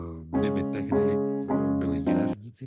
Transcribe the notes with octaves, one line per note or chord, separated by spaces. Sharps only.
C#3 G#3 C#4 G#4
C#3 G#3 C#4 G#4
C#3 G#3 C#4 G#4
G2 F3 C4 D#4